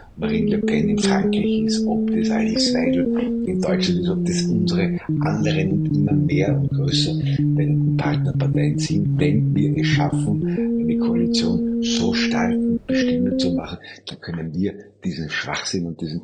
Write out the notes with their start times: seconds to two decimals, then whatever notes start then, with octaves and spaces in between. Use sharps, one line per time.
0.23 A3
0.42 G#3
0.63 A3
0.83 G#3
1.03 G3
1.24 G#3
1.44 A3
2.56 C4
2.66 B3
2.86 C4
3.06 A#3
3.19 B3
3.27 A#3
3.47 F#3
3.68 F#3
3.88 F3
5.09 D#3
5.17 D3
5.24 D#3
5.40 D#3
5.71 D#3
5.91 D3
6.11 D3
6.32 D3
6.48 D3
6.51 C#3
6.71 C#3
6.92 D3
7.07 D#3
7.22 C#3
7.38 D3
8.05 D3
8.14 C#3
8.34 C#3
8.55 D3
8.75 D#3
8.90 D#3
9.05 C#3
9.21 D3
9.36 C#3
9.56 D3
9.76 D#3
9.92 C#3
9.97 D3
10.12 D3
10.27 D#3
10.42 F3
10.57 A#3
12.89 C4
13.02 B3
13.31 C4